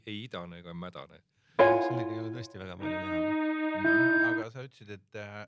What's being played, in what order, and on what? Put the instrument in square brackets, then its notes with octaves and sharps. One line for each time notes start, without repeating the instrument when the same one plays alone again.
[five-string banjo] E4 F4 C#5 F#5 G#5
[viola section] D#4
[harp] E4 [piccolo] G6